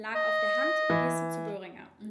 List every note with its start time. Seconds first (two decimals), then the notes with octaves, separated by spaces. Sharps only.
0.15 D#5
0.90 E3